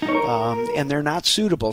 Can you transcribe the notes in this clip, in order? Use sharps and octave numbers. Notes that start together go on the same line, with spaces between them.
D#4
C#5
A#4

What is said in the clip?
Um, and they're not suitable.